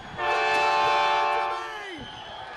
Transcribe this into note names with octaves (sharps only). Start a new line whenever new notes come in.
F4 F#4 A4 D5 G5